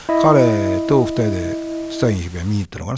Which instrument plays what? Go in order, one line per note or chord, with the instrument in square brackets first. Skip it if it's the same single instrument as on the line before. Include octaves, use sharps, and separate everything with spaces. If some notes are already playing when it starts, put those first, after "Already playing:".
[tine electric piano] E4 D#5